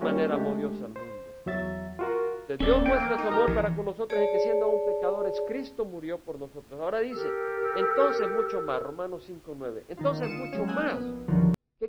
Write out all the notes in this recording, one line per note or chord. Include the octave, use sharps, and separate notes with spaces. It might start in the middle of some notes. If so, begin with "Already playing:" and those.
G3 A#3 C#4 F4 F#4
G#3 A3 D4 G4
C5
E2 F#3 E5 A6
F4 F#4 A#4
D#1 C#4 A4 D5
E3 G5
A#3
D#4
G4 A#4
A#1 E3
G#4 C#5 D5 A5
G4 A4 A#4 E6
D#3 D#4 F4
D3 F4 D#6 C#7 E7
F#3 G#3 C#4
A#3 D#5 G#5 E6 F#6
A#1 B3
C2 G2 D3 D#3 F3 F#3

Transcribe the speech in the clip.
manera amó Dios al mundo. Dios muestra su amor para con nosotros en que siendo aún pecadores, Cristo murió por nosotros. Ahora dice, entonces mucho más, Romanos 5.9, entonces mucho más. ¿Qué